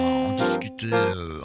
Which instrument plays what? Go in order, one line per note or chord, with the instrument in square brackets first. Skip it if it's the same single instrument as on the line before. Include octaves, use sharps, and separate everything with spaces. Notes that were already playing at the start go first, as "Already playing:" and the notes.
Already playing: [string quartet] C4
[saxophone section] G2 F3 A#3 F4 A#4
F3 A#3 F4 A#4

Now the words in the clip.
en discuter euh,